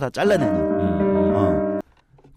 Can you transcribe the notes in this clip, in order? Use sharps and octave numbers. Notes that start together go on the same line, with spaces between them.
G2
D#4
G3
G2
G3
G3
D#4
G2
D#4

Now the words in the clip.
다 잘라내는. 음, 음. 어.